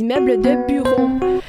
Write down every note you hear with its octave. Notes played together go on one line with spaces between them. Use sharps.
F#4
B3
C5
C4
F#4